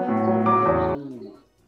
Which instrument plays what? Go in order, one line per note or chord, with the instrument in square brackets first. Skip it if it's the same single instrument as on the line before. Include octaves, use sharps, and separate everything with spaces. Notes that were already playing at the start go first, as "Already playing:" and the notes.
Already playing: [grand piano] F#3 B3
A2
F#3
F#3 D6
E2